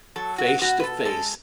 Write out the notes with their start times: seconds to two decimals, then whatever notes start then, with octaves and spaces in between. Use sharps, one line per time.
0.16 F#3 A4
0.38 F#4
0.61 B2 F#4
0.80 B4
0.84 A4
1.05 G#3 A4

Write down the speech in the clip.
face to face